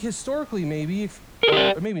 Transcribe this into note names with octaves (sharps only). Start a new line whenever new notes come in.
G4 G#4 A#4 D5